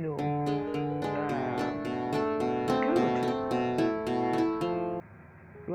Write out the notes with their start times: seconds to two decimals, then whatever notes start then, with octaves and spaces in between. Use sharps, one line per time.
0.19 D3
0.46 G#3 D4
0.74 D3
1.02 G#3 D4
1.29 B2
1.58 A3 D4 A4
1.85 B2
2.13 A3 D4 A4
2.40 B2
2.68 A3 C4
2.96 B2
3.23 A3 C4
3.51 B2
3.78 A3 E4
4.07 B2
4.33 A3 E4
4.61 F3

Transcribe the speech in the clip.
know, uh, good. You